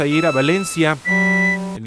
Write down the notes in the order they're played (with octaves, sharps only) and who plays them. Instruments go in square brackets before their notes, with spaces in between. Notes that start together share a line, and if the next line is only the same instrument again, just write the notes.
[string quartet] E6
[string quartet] F#3 G3 [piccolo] B6